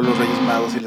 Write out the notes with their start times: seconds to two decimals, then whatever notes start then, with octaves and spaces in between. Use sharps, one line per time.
0.03 A#3 C4